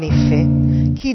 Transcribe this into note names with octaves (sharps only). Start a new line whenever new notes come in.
E1 C#3 A#3 D4